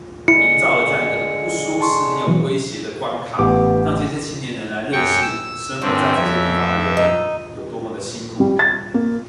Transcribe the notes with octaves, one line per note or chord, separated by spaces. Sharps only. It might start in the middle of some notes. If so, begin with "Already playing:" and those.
D3 G#3 E4 C#7
A5 C6 C#6
B2 E3 F#3
A1 B3 G4 D6
F#2 G5 C#6
E6
G2 D3 C4 C#4
F2 E5
D#4
G3
A6
A#3